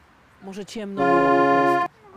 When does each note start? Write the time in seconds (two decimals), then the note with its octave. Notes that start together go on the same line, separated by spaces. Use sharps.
0.98 C#3 F4